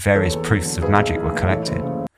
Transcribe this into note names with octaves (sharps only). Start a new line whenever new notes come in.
E2 A4 C#5
E2
F#3
D3
B1 G#4 B4
B1
E3
A2
E3 A4 C#5
F#1
C#3